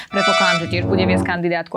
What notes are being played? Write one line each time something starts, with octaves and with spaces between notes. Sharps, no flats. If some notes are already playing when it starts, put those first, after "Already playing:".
E5 F#5 D6 E6
F#2 A2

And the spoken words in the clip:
Predpokladám, že tiež bude viesť kandidátku.